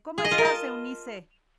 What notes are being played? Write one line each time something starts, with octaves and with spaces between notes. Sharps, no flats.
G#4
D#5
F4
A#4
A5